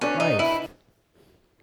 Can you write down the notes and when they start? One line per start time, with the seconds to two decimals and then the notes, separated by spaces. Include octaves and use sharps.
0.01 C#4 D4 F#4 B4 D5
0.20 D#4
0.39 E4